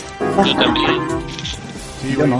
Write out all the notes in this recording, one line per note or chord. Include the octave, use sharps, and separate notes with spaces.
G2 D#3 G#3 C4 F4 F#4 G#4
E4 F#4
D4 E4
C#4 D#4
C#4 D#4
D#4 F4
C#2 C3 E3 E4 F#4
D#4 F4
E4 F#4